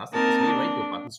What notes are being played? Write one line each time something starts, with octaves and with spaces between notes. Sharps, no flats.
A#3 C4 D#4 A#4 A5
D4